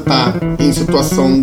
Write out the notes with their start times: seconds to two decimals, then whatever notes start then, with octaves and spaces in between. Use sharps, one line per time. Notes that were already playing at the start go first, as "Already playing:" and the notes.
0.07 D#3
0.26 F#3
0.34 F3
0.42 E3
0.60 E3
0.76 E3
0.88 F3
1.00 D#3
1.11 F#3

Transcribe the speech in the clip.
tá em situação